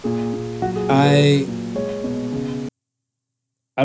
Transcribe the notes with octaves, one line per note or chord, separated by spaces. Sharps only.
A#2 G#4
A#2
F#3 F#4
G#4
A#2 G#4
B4
F#3
A#2
G#3 C#5
B2
C#3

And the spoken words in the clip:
I I